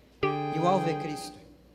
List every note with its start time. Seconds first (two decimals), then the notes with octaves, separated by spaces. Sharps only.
0.23 D3 G4 G#4 G5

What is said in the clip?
E o alvo é Cristo.